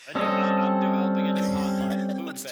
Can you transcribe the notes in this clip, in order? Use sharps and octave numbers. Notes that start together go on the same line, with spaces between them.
G3 C4 C#4 A4 D#5